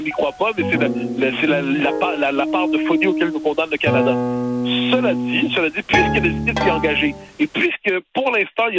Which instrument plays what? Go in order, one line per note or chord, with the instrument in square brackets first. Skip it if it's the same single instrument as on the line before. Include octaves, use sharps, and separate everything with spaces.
[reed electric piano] F#5
G2 B3 B4 G#5
B2 A#3 B3 C#4 F4 F#4
E3 F4
D#4 G#4 A#4 C5 G#5
[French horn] D#4
[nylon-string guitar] B2 B3
[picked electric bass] D2 A2 [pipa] G#4 G#5
[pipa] G3 D4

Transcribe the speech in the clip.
n'y croit pas, mais c'est la, la- la, la- la part de folie auquel nous condamne le Canada. Cela dit, cela dit, puisqu'il a décidé de s'y engager, et puisque pour l'instant, il